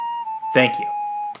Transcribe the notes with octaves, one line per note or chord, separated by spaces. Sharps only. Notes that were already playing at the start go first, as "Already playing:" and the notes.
Already playing: A#5
A5
A5
G#5